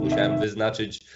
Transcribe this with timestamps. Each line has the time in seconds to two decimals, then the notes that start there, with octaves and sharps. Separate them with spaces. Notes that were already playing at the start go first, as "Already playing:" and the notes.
Already playing: C3 D#3 A3
0.12 E5